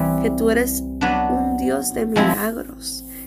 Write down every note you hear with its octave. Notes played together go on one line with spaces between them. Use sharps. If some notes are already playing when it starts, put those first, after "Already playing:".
Already playing: E3 G3 C4
F#3 B3 D4
F3 G#3 C4 E4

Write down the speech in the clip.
que tú eres un Dios de milagros,